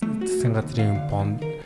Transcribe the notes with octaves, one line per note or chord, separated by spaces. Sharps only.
A3
F#4
C3
D#2
F5
D3
D#3
A#4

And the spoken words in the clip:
засгийн газрын бонд